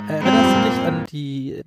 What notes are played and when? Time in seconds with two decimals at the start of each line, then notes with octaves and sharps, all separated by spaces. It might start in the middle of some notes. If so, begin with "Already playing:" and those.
Already playing: G#2
0.22 G#2 C4
0.32 F2 F3
0.43 G2 G3
0.54 A#2 A#3